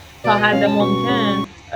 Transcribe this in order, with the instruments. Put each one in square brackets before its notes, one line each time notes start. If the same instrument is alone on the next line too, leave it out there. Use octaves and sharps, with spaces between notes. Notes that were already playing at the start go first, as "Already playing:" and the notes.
[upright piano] B2 [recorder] D5
[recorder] D#5
[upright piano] G#3 C#4 [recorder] F5
[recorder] A5
[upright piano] B2 [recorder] C#6
[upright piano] G#3 C#4